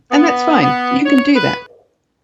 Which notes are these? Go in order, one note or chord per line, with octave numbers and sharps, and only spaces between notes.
B3
B3
C#5
B4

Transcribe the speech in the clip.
And that's fine. You can do that.